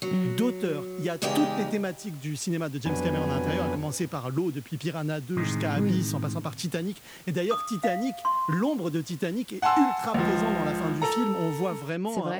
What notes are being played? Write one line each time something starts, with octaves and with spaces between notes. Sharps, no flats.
F#3
E2 C#3 G#3 D#4 G4 G5
F2 F#3 B3 D4 B4 G#5
A2 C3 D#3 E3 G#3
D#6
F5
C6
F#5 G#5 A5 C6 E6
C#2 F3
A4 A#5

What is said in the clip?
Mm. D'auteur. Il y a toutes les thématiques du cinéma de James Cameron à l'intérieur, à commencer par l'eau depuis Piranha 2 jusqu'à Oui. Abyss, en passant par Titanic. Et d'ailleurs, Titanic, l'ombre de Titanic est ultra présent dans la fin du film. On voit vraiment, vrai.